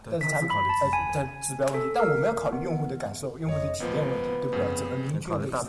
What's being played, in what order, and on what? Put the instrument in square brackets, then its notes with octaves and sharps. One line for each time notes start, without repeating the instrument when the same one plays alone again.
[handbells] B6
B5
A5
G#5
A4
A#4
B3
[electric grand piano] C#5 [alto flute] D#5
[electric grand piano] C#2 A#2 F3 [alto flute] B3
[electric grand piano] F2 C#3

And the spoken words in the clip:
但是产他是考虑自己的。呃，指标问题，但我们要考虑用户的感受、用户的体验问题，对不对？怎么明确的